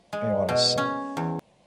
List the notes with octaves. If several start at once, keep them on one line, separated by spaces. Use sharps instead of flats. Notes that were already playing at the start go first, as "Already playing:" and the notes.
G#3
B2
C#4
E2